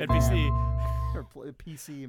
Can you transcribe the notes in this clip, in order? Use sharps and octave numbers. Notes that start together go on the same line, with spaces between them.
C2 A#2 E5 C6